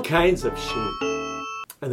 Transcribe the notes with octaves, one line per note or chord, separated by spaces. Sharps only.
D1
F#2 D3 A4
C#6 E6
D#2 C#4 A4 E5 E7